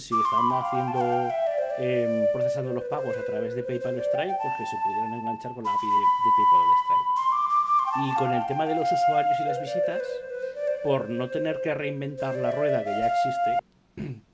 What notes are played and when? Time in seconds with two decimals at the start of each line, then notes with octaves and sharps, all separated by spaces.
0.12 D6
0.25 C6
0.38 B5
0.50 G5
0.62 F5
0.75 G5
0.88 A5
0.95 G5
1.01 F5
1.13 G5
1.30 E5
1.47 D5
1.58 C5
1.71 D5
2.64 C5
2.81 B4
2.91 B4
2.97 C5
3.14 B4
3.64 C5
3.81 C5
3.98 D5
4.14 G5
4.28 G5
4.39 A5
5.65 B5
5.78 B5
5.90 B5
6.03 B5
7.16 C6
7.32 D6
7.50 D6
7.66 D6
7.79 C6
7.86 G5
7.92 A5
8.04 A5
8.16 F5
8.33 G5
8.50 G5
8.67 F5
9.47 B4
9.56 C5
9.67 D5
9.84 C5
10.00 B4
10.18 C5
10.30 B4
10.43 C5
10.55 D5
10.67 C5
10.77 D5
10.87 C5
12.18 C5
12.35 D5
12.44 E5
12.52 D5
12.69 E5
12.85 F5
13.02 F5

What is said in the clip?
si están haciendo eh, procesando los pagos a través de PayPal o Stripe, pues que se pudieran enganchar con la API de PayPal o de Stripe. Y con el tema de los usuarios y las visitas, por no tener que reinventar la rueda que ya existe,